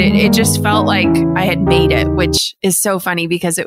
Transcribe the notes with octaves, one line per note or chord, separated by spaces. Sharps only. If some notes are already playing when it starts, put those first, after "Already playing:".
Already playing: E2 D#3 G3 G#3
G#3
G3 A#3
G2 D#3 G#3 B3
B3 D#4
E2 C#3 E3 C#4 E4
D#2 C#3 E3 D#4 G4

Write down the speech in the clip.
It, it just felt like I had made it, which is so funny because it